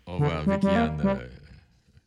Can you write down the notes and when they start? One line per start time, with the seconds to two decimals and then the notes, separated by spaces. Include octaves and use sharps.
0.19 D3
0.47 G3
0.63 G3
0.76 A#3
1.04 G3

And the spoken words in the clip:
Au revoir, Vicky-Anne. euh,